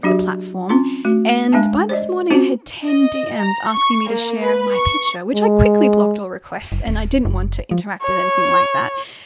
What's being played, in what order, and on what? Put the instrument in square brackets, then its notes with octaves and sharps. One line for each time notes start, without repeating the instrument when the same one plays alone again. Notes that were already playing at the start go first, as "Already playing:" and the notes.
[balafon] F#3 D4 F#4 G4 E5
C4 C#4 F4 C6
A3 F#4
G#3 D4 E5 G#5 A5
C5 D5 D#5
C4 C#4 F4 F#4 C5
[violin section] D#5
A#5
C#6
A#3
B4
C#6
[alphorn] G#3
[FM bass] F#1
D#1
F#1
F3
[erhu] C#5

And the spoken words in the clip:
with the platform, and by this morning, I had 10 DMs asking me to share my picture, which I quickly blocked all requests, and I didn't want to interact with anything like that.